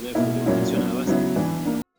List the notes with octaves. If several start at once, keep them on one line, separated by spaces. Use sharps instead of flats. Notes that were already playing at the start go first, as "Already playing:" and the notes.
B2 A#3 E4
A#2 F#3 C#4 E4
F#3 B3 D4
C#3 F#3 B3 E4
E3 B3 D4
A#3 D4